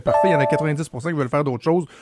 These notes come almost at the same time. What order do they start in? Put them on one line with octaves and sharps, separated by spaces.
D5 E5 A5